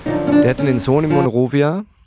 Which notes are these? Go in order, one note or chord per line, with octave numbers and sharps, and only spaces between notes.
F#2 D3 F3 D#4
C#4
D4
C#4
F3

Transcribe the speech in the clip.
der hatte einen Sohn in Monrovia,